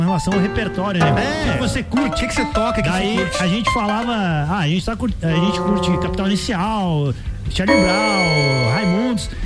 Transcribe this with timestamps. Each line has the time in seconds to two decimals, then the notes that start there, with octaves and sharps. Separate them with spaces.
0.08 A5
0.32 A#2 G4 C#5
1.00 A1 G2 G#3 B3 F4
1.46 D1 A1 F6
1.97 D#3
2.12 E5
2.37 D4
2.55 E5
2.94 B3
3.17 C5
3.34 D5
3.67 C6
3.89 G5
4.02 B4
5.24 F3 F#3
7.68 D#4 A4 C5 C#5 E5 C#7